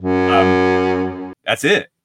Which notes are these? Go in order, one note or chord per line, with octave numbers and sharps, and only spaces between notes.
F#2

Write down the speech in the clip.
Um, that's it.